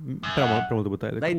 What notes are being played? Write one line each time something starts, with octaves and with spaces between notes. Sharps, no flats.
F#2
F#5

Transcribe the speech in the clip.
Prea, mult, prea multă bătaie de Dar cap.